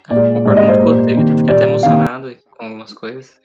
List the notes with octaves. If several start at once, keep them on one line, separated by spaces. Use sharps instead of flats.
A#2 D5
G#3
G#2 G3 A#3 D5
D#5
C5
A#2 G3 A#3
C3 D#3 A#3
A#2 G3 A#3 D5
C3 D#3 A#3 F5